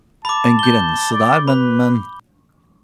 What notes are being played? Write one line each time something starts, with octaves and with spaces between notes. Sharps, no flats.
A5 B5 D6
G6 G7
D5
B4 B5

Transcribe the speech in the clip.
en grense der, men, men